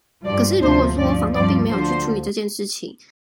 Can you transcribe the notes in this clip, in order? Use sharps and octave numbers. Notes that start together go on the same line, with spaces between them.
G2 F3 D5
D2 C3 F3 C5
G2 F3 D5
G2 F3 D5
D2 D3 F3 C5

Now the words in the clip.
可是如果说房东并没有去处理这件事情